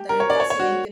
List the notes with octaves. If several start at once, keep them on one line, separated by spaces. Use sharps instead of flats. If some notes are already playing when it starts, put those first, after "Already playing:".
Already playing: G4
A#4
C#5
D5
C#5
C#5
F#4